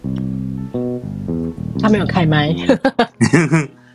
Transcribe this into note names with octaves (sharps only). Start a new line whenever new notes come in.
C2
B2
G1
E2
D#1
C2
D#1
F2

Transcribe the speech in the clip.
他没有开麦，